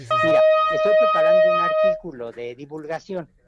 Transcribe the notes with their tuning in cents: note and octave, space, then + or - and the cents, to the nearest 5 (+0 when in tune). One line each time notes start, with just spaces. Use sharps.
D#5 +10